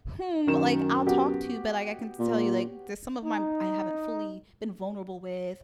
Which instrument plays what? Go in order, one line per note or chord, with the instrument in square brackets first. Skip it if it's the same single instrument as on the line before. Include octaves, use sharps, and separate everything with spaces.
[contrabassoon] F#2 [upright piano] D#3 E7
[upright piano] B3 F#4 G4
[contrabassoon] A#2
[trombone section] D#4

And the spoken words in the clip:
whom like I'll talk to, but like I can tell you like there's some of my I haven't fully been vulnerable with.